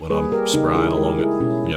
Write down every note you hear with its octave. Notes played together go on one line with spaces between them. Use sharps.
G3 A#3 G#4 B4
G4 A#4
C#3 D#4 G4
E4 G#4
G#3 G4 A#4
E4 G#4
B2 C#4 E4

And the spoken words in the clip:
when I'm spraying along at you